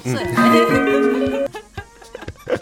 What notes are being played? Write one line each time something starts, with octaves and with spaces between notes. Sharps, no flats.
F4
A#3
A#4
C#4
G#4
C4
C#5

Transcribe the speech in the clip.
そうやね。